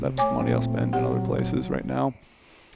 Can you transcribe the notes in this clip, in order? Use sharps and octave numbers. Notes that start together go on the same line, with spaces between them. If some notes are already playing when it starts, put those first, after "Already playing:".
A3 C#5 G#5 D6
A#2 C4
F#3 G4 F#5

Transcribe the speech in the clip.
that's money I'll spend in other places right now.